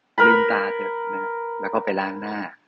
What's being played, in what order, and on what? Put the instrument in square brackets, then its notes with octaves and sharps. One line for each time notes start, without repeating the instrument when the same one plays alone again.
[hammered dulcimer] A#4 B4 B5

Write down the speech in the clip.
ลืมตาเถอะนะแล้วก็ไปล้างหน้า